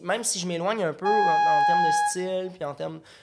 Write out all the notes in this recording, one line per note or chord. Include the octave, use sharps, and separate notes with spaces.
G#5